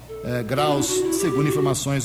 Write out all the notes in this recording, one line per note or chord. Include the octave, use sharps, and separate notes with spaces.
A4
F#4
D4
E4
F#4
E4
G4
G4
F#4